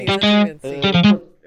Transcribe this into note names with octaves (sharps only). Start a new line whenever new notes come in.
G3
G#3
G3
F3
G#3